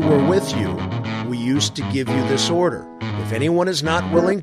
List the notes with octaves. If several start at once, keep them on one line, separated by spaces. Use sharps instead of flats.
G2 C3 D#3 G#3 C#4
F#2
G2
G2
F#2
F#2
A#2
A2
G#2
G2
A2 B3 E4 G#4 B4
G#2
A2
A2
G#2
F2
F#2
A3 C4 F4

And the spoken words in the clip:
were with you, we used to give you this order: if anyone is not willing